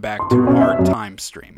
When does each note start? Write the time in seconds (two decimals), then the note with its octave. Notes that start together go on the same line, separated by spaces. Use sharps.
0.19 C6
0.31 B2
0.47 C#4
0.61 E5
0.79 F#2